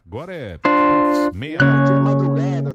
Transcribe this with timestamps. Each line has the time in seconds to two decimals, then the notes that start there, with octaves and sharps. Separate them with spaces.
0.65 D4 F4 C5
1.60 C#3 A#3 C#4 C#5 F#6